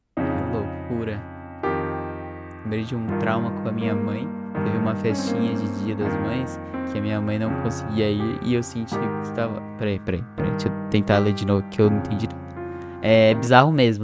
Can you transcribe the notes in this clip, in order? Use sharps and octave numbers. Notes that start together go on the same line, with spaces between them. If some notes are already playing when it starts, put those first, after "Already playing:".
F2 C#3 D#4
F2 D#3 G4
G2 D#3 F4
A#3
G2 D#3
C#4
C4
A#3
F2 D#3
C4
F2 C#3
G4
G#2 D#3 G4
G2 D#3
G4
F2 C#3
F4
C3 D#3